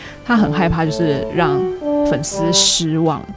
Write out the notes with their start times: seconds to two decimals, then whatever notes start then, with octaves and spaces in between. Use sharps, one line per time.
0.32 D3
0.83 A2
1.34 F#4
1.81 D4
2.32 G3